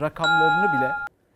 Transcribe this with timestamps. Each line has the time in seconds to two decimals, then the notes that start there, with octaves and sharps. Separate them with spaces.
0.24 G#5 F6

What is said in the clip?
rakamlarını bile